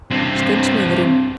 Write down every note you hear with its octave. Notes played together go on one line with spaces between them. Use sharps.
G2 C4